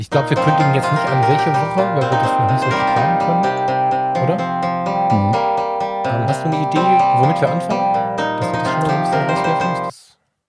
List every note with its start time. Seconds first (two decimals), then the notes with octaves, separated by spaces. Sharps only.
0.11 A#2 D#4
0.36 F3 C4
0.48 D#4
0.59 F3 F4
0.82 C3 F4
0.96 A#4
1.07 A#2 G4
1.23 A#4
1.31 A#2
1.39 G4
1.54 G3 G4
1.78 A#2 F4
2.01 A#2 C4
2.12 D#4
2.23 A#2 C4
2.49 C3
2.62 C5
2.71 G3 A#4
2.79 G4
2.87 F4
2.96 G3 D#4
3.20 G3
3.43 C3 G4
3.68 C3
3.91 C3
4.15 F3
4.38 F3 C4
4.62 F3
4.86 G3
5.10 G3
5.33 G3 A#3
5.57 G3
5.80 G3
6.04 C3
6.28 C3
6.52 G3
6.76 G3 C4
6.99 G3
7.23 F3
7.47 F3
7.70 G3
7.94 A#2
8.18 A#2 D#4
8.42 F3
8.54 D#4
8.65 C3 F4
8.89 F3 G4
9.12 C3 A#4
9.29 C5
9.36 G3
9.44 C5
9.60 F3 C5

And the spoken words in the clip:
Ich glaube, wir kündigen jetzt nicht an, welche Woche, weil wir das noch nicht so richtig planen können. Oder? Mhm. Ähm, hast du eine Idee, womit wir anfangen? Dass wir das schon mal so ein bisschen rauswerfen? Ist das